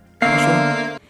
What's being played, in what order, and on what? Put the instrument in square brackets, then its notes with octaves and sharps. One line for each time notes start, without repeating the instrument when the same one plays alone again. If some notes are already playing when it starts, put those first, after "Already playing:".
[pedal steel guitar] D3 F5 [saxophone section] A#3 C5 E5 [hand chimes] B3